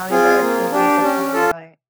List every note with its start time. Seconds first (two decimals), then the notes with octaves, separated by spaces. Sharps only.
0.11 C4 F4 G#4
0.41 A#3
0.72 D4 G4
1.03 C#4
1.34 F4 A4